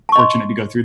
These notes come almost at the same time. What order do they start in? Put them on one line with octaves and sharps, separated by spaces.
A5 C#6 D#5 C6